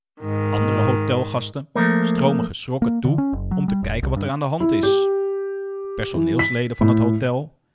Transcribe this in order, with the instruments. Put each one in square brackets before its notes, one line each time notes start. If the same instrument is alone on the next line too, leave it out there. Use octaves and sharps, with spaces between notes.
[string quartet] G#2 D#3
[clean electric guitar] F3 A3 A#3
[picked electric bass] A#3
D3
C#4
F#1
F#3
G3
E1
C2
G2
[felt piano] E4
G4
E3
B6
A2